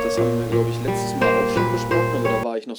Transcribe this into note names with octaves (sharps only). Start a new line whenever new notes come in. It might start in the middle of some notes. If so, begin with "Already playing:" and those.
Already playing: A#3 C#5
A#2
A#2
G3
A#3 C5
A#2 B4
A#2 C5
G3 C#5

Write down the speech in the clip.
Das haben wir, glaube ich, letztes Mal auch schon besprochen, aber da war ich noch